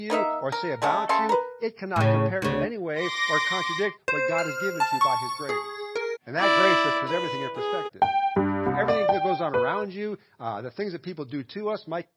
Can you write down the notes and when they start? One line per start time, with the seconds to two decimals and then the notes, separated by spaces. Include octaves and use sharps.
0.10 A#3 D#4 A#4 E5
0.52 A#4
0.82 C#3 G#3 A3 C#4
1.09 C#3 A3 A4 C6
1.29 A#4 B4
1.96 A2 C#3
2.42 D2 C#3
2.98 C6 D6 A#6
4.08 C5
4.38 F6
4.80 A5
5.01 C#6
5.49 G#4
5.96 A#4
6.38 E4 D5
7.08 B4
7.56 G#4
8.02 G5
8.36 G2
8.66 C2
8.88 D5
9.09 G5
9.54 B4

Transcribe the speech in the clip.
you or say about you, it cannot compare in any way or contradict what God has given to you by His grace. And that grace just puts everything in perspective. Everything that goes on around you, uh, the things that people do to us, might,